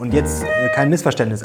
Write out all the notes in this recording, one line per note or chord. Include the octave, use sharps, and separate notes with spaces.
D#2
D#5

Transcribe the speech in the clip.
Und jetzt äh, kein Missverständnis.